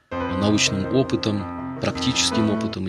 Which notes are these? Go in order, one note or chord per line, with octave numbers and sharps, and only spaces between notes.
F2 C5
B4
F2 C5
C3
D#3
F2 C5
F2
F2
F2
C3
D#3
F2
F2
A3 B4
A2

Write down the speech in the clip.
научным опытом, практическим опытом